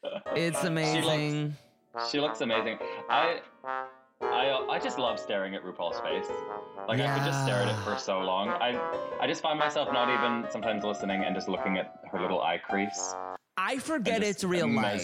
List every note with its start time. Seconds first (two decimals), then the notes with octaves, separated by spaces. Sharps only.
0.26 C3 C#5 D#5
0.54 C#3 D5 E5
0.82 B2 E5 F#5
1.96 A#2
2.24 A2
2.52 A2 C#5 D#5
2.80 A#4 C5
3.09 A#2
3.65 C3
4.21 B2 G#4 A#4
4.40 A4
4.59 G#4
4.78 B2 A4
5.07 C#5 D#5
5.86 C5
5.91 A#2 B4 C#5
6.10 G#4 A#4
6.29 A4 B4
6.48 G#2
6.76 G2
7.04 A2
7.60 B2 A4 B4
7.89 C3
8.17 C#3
8.45 F3 B4 C#5
8.74 E3 B4 C#5
8.93 C5 D5
9.12 B4 C#5
9.59 D3
9.86 C#3 C5 D5
10.43 C#5 D#5
10.62 D#5 F5
10.81 D#5 F5
11.00 F5
11.10 F#5
11.19 D#5 F5
11.57 C3 E5 F#5
12.14 G#2
12.69 G2 F5 G5
12.97 F#2